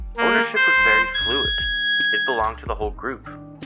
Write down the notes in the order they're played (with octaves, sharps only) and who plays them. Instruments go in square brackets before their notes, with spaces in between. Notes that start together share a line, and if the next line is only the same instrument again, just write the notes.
[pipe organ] A#3
C5
G#6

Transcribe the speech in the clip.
Ownership was very fluid, it belonged to the whole group.